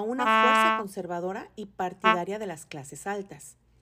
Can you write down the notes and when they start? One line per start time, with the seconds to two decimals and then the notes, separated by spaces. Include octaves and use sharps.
0.18 B3
0.25 A3
2.04 A3